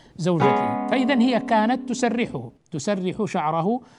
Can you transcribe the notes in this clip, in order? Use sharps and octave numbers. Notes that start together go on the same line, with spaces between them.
G#3 B3 C#4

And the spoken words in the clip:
زوجته. فإذا هي كانت تسرحه تسرح شعره